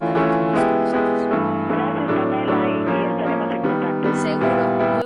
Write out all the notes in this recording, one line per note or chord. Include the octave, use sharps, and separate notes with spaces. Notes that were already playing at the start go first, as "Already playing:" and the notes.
Already playing: E3 A3 C#4 F4
E3 A3 C#4 F4
G#3 B3 E4 G4
G#3 B3 E4 G4
G2 E3 A3
G2 E3 A3
A2 F#3 A3 D4
A2 F#3 A3 D4
F3 A#3 C#4
F3 A#3 C#4
D#3 G3 B3
D#3 G3 B3
A#2 G3 B3 E4
A#2 G3 B3 E4